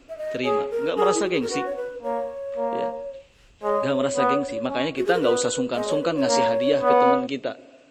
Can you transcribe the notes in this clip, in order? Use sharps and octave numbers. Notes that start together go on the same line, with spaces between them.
E5
D#5
G#4 C#5
A#4
G#4 A#4
E4
F#4
G#4
A#4
F#4 B4
C#5
B4
A#3 C#5
A#3
G#3 C#5
B3
C#4
F#4
G#4
A#4
B3 B4
G#3 D#5
C#5
B4
C#5
A#3
B3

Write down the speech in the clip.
terima. Enggak merasa gengsi. Ya. Gak merasa gengsi. Makanya kita nggak usah sungkan-sungkan ngasih hadiah ke teman kita.